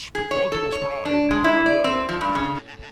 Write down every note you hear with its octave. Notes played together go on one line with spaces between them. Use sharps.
G#4
C#5
A4
C#5
D4
G#3
E4
D5
C4
F3
G2
C#3